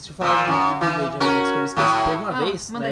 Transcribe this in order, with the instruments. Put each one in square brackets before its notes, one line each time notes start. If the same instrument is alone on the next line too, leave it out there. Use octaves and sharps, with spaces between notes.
[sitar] A#2 F3
F#2
E3
C#4 F#4 A#4
A2 F#3 E4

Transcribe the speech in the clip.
Deixa eu falar de, de Beyblade antes que eu me esqueça. Teve uma Ah, vez, na manda aí.